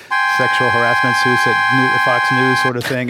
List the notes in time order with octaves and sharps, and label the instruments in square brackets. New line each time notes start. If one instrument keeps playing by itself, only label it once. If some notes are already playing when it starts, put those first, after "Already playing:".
[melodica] G5 G#5 C6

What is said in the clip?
sexual harassment suits at New, Fox News sort of thing.